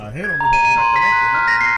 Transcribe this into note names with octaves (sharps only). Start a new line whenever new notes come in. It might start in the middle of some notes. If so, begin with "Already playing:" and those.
G#6
A#5
D#7
D#7
C6
B6
F#6
F6
A#6
C7